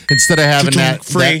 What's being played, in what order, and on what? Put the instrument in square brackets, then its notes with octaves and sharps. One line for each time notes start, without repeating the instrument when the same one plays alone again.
[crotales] A#6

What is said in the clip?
instead of having that, Free.